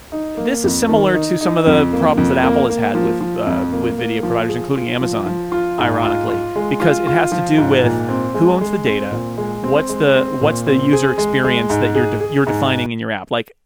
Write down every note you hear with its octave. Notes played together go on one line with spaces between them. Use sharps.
D#4
A#3
F2
D#3
D#4
D#4
F2
A#3
F2
A#3
A#3
F3
F3
F2
A#3
A#3
F3
G#4
F4
F3
F3
F4
G#2
F4
F4
G#3
F4
F4
F3
G#2
A#2
C4
G#3
G#3
C4
A#2
G#3
C4
G#3
C4
A#2
C4
G#4
G#3
G#3
G#2
G#4
G#4
G#2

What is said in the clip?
this is similar to some of the problems that Apple has had with uh, with video providers, including Amazon, ironically, because it has to do with who owns the data, what's the what's the user experience that you're de- you're defining in your app like